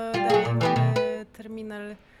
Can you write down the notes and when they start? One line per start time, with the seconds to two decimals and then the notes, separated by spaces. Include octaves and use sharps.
0.14 G3 F4
0.30 F#3 G#4
0.45 A#2
0.61 E3 B3 G4
0.76 B2 D#3
0.96 B4